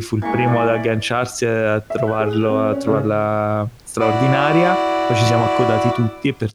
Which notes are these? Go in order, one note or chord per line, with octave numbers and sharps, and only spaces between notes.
E3 G#3 A#3 C#6
D5
E5
F#6
G#4
F7
C4
C#4
C#3
E4 F#4 D5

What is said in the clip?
fu il primo ad agganciarsi a, trovarlo, a trovarla straordinaria. Poi ci siamo accodati tutti, e per